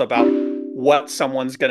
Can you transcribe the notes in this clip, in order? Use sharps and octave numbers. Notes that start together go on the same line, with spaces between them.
C4 D4 E4 F4 G4 D5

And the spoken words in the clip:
about what someone's going